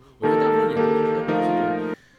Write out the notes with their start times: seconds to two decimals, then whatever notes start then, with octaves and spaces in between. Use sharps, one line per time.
0.23 D#3 A#3 D#4 G4 A4 A#4
0.76 D#3 A#3 D#4 G4 A4
1.28 F3 A3 D#4 F4 A#4